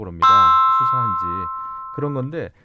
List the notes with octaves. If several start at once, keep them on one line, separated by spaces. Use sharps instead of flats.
C6 E6